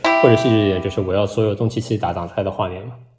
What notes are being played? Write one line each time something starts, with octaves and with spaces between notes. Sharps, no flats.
E4 G4